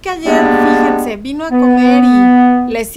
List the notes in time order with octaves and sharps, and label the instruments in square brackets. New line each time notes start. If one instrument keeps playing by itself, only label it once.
[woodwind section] G3 G#3 A#3 B3 D4
B3